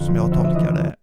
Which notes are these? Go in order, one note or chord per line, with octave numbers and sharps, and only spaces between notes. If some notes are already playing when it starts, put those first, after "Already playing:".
Already playing: F2 D3 F5
F3
D2 E5
E5
E3 D#5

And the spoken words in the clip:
som jag tolkar det,